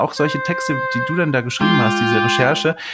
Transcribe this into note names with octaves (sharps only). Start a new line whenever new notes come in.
C5
G#3 F4 G5 D6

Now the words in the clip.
auch solche Texte, die du dann da geschrieben hast, diese Recherche,